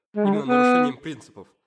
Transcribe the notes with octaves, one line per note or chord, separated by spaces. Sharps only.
G#3
G3
G#3
B3